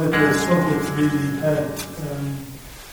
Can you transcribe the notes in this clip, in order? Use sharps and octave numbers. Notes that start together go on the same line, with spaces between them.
F#2 D3 G#3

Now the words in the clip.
that the Soviets really had um,